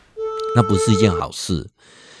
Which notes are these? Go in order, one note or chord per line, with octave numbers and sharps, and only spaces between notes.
A4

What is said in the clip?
那不是一件好事。